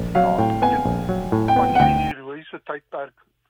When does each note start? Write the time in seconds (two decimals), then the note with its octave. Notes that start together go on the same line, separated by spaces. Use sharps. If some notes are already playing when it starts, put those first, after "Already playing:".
Already playing: A#1
0.15 F#3 F5
0.39 A2 G5
0.62 B3 G#5
0.85 A#1
1.09 F#3
1.32 A2
1.48 G5
1.56 B3
1.75 F#5
1.79 D2 G5